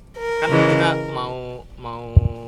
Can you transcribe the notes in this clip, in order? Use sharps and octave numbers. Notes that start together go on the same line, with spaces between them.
A#4
C#3 E3 G#3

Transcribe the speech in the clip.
kan kita mau mau